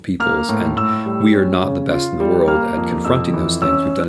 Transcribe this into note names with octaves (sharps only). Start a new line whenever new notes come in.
A#3 F6
A2
A2 E6
G3
C#4
C#3
F4
G3
A#3 F6
F2
F2 E6
E3
C#4 E6